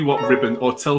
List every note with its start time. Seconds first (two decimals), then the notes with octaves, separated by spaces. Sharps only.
0.12 A4
0.17 A#5
0.23 C#5
0.29 G#4